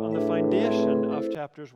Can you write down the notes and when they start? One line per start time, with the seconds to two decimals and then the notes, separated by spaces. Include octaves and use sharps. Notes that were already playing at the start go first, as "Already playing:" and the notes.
Already playing: A2
0.11 D4 G#4 B4 E5
0.61 A3 C4 G#4 B4 E5
1.11 E4 A4 C5